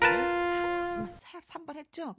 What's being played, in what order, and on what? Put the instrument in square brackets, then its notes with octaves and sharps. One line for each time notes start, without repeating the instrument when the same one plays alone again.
[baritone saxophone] F4 [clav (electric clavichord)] A#4 B4 A5